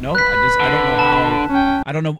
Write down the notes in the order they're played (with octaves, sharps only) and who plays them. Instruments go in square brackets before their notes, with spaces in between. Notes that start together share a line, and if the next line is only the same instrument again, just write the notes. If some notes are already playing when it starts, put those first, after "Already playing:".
[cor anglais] B4 [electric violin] B5 [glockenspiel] F#6 B6
[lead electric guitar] D3
[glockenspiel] A5
[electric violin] C#4 G5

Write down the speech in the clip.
no. I just I don't know how I don't know.